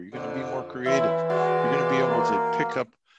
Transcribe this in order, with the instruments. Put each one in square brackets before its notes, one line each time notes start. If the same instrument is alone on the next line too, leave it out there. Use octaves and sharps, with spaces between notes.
[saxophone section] F2 D3
[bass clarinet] E3 [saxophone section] C4 C#4 E4 [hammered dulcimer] E5
[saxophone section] G#3 F4 D5 [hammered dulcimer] F#4
[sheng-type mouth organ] A#3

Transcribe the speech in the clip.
You're going to be more creative. You're going to be able to pick up